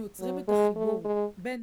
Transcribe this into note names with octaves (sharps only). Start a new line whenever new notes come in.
F#3
G#3
A3
G#3